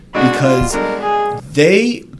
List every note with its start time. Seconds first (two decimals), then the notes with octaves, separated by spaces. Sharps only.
0.15 B2 G#3 D4 F#4
0.44 F4
0.72 B2 G#3 D4 A#4
1.01 G#4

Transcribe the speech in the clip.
because they